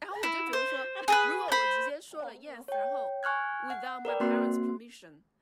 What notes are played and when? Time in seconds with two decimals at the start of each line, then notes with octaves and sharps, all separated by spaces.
0.23 E4
0.53 C5
1.08 G#4 A4 B4
1.52 C5 B5
2.68 C#5 G5
3.23 G#5 C#6 F6 F#6 G#6
3.70 F#5
4.05 A#4 B4 D5 G5
4.20 A#3 C4 F#4 C6 C7